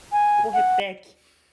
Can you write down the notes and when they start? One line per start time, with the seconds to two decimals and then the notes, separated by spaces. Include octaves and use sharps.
0.12 G#5
0.54 F#5